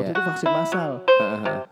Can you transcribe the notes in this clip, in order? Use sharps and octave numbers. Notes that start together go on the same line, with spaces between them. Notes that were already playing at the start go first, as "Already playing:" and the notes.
F#4
E4
F#3
C5
C3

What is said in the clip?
Waktu itu vaksin massal. Heeh.